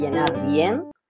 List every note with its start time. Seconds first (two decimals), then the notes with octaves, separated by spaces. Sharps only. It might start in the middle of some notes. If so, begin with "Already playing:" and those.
Already playing: G2 D3 C4
0.12 E3 E4
0.34 G2 G3 C4 D4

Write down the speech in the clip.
llenar bien